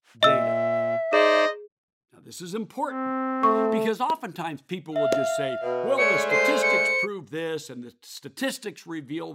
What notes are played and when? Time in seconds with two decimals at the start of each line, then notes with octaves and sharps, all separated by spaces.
0.23 A#2 D#5 E5 E6
1.13 D#4 G#4 C5 D5 D#5
2.84 C4
3.43 A3 C#6
4.96 E5 F5
5.61 B2
5.98 G#3 A3 D4 C#5 C#7
6.31 A4 C5 C7
6.62 C#7